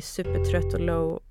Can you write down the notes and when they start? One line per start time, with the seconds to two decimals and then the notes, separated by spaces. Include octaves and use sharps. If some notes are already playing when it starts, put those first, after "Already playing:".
0.24 F1 G4 B4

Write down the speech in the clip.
supertrött och low